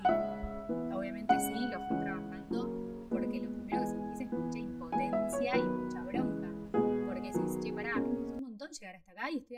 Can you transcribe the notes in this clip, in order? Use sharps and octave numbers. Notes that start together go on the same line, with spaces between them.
F#5
C#3 G#3 C#4 E5
E3 B3
C#3 G#3 C#4 F#5
C#3 E3 G#3 C#4
C#3 F#3 A#3 C#4
A#2 G#3 B3
E3 G#3 B3 G#5
E3 B3
E3 G#3 B3 G#5
E5
C#5
D#3 F#3 B3 B4
C#3 E3 G#3
B2 G#3 B3 G#4
D#3 F#3 B3
B2 A#3 C#4